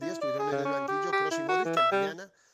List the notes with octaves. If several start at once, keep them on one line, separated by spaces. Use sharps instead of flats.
E4
D5
G#4
C#3
C#4
G4
G4
E4
F#4
E3
E5
G3